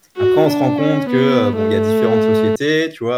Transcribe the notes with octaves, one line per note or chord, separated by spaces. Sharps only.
F#4
D4
C#4
B3
A3